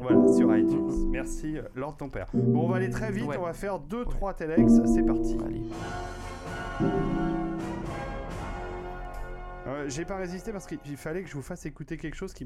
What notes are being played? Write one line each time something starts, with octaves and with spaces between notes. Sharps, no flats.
G3 B3 E4
B2 G3 A#3
A#2 A#3 E4
E3 G3 C#4